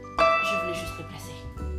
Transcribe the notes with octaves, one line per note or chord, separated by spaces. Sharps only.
E5 D6